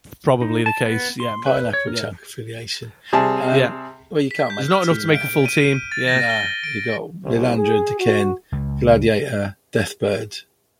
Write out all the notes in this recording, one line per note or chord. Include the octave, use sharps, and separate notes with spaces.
D#4
A5
B3
C6
B4
C#5
A#4
C3 G3 G#4 A5
B6
G6
F6
D7
D#7
A6
A#6
G7
D7
C2
G#4
F#4
C#2